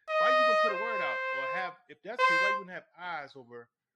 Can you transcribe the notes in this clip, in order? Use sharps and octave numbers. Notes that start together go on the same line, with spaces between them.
D#5
C5
C5